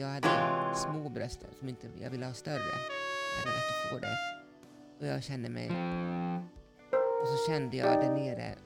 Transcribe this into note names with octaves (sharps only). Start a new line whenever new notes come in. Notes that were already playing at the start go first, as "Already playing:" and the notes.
C3 E3 G#3 F4 C#5
D#5
C#5
D#5
F5
F3 C4
A#4 C5
D#4 G4 D5 G5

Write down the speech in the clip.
jag hade små bröst som inte, jag ville ha större. Jag hade rätt att få det. Och jag kände mig, och så kände jag där nere